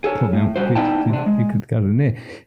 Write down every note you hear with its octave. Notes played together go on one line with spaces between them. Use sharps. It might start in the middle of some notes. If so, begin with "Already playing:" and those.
G#4 A4 C#5
A2
A#2 G3 F#4 C5
B3 D#4 E4 D5 G5 A5
C3 D4
G#3